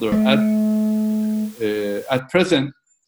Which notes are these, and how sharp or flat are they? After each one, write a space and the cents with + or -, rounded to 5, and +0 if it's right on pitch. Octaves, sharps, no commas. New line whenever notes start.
A3 -40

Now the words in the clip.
They're at, uh, at present,